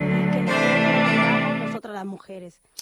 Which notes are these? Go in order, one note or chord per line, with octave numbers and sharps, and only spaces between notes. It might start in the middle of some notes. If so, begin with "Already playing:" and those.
Already playing: D2 D3 F#3
C3 E3 A3 D4 C5
D5